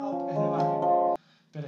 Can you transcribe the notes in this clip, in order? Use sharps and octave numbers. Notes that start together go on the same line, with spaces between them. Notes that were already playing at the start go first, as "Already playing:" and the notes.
Already playing: C#4
F3
G#3
F3
F3